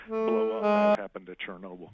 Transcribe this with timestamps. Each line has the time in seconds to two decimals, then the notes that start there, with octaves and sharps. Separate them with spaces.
0.08 A3
0.60 G#3